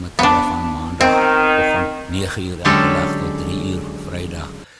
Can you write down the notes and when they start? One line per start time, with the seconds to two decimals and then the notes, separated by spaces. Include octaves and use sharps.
0.19 B3 D4
1.01 D#3 C4
2.65 D3 F#3 G#3 C#4 G4 A4